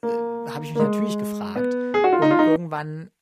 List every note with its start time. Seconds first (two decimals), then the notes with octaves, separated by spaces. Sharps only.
0.03 A#3
0.75 A#3
0.79 G#3
1.56 B3
1.94 G#4
2.04 F#4
2.13 F4
2.22 D#4
2.31 F4
2.39 D#4